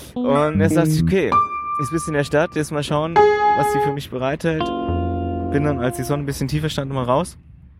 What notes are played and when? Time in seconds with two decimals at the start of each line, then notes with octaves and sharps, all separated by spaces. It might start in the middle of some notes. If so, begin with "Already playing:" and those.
0.16 B3
0.35 E5
0.55 G2
0.71 D#3
0.99 E2
1.32 D6
3.16 G#4
4.61 F#1 F4
4.88 F2